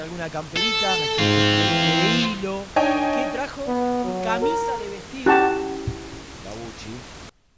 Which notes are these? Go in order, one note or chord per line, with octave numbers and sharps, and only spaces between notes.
A4
G#2 C4 F4
E3
D4 D#4 C#5 D#5 G5 G#5
B3
F#3
A#4
C#4 E4 F#4 G4 A5 B5